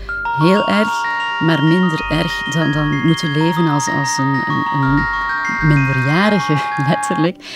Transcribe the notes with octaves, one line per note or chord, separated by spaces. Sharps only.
F6
A#5
C#6
F7
F6
A#5
A#6
F7
F6
G7
A#6
D#6
D#7
G7
A#6
G7
G#6
C#6
C7
G7
G#6
A#5
D#6
A#5
A#6
A#5
D#6
A#6
C#6
A#5
F6
A#6
C#6
G6
C7
G6
D#7
G6
C7
G#5
C#6
G#5
G#6
G#5
C#6